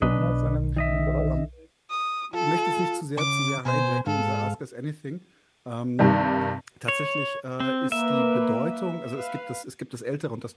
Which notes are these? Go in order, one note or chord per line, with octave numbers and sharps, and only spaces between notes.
B1 D4 B4 D#5
D#3 D#5 E5
D#6
F4 A4
C#3 D6
B2 C5 G#5
G#2 A4 F5
G2 C3 D#3 G3
C#5
C4
A#3 B4 E5
B4 F5